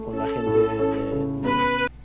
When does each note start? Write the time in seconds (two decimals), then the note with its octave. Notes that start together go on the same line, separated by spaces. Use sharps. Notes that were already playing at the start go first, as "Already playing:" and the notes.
Already playing: A3
0.13 C#4 A4
0.46 A2
0.79 C#4
1.12 C#3
1.45 B3 B4